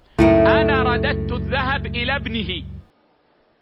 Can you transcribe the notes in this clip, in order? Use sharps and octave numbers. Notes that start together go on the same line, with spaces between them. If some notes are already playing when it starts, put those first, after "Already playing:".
C#2 F#2 A2 A3 D#4 A#4